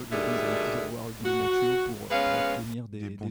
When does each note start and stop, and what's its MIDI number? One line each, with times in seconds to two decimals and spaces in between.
0.12 0.87 38
0.12 0.87 50
0.12 0.87 51
0.12 0.87 55
0.12 0.87 68
0.12 0.87 76
1.25 1.88 66
2.11 2.55 56
2.11 2.55 59
2.11 2.55 61
2.11 2.55 71
2.11 2.55 77